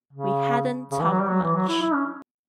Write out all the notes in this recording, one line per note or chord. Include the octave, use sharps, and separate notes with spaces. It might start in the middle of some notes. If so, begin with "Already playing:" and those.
C#3
C#3
E3
F#3
G3
F#3
E3
F#3
E4
E4
C#4